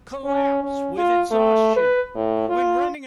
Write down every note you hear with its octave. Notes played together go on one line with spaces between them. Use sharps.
C#4
C#4
F4
A3
B4
A2
F4